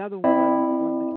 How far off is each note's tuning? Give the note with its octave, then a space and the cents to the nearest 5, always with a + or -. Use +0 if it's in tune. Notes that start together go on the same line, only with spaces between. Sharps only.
C4 +0 E4 +0 D5 +40